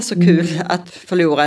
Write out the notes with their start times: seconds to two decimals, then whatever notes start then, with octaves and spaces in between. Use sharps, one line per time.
0.16 F3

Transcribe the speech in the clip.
så kul att förlora